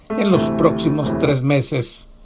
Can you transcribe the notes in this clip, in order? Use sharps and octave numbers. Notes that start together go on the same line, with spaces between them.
A3
D2 C3 E3 A3
E1 D2 C3 E3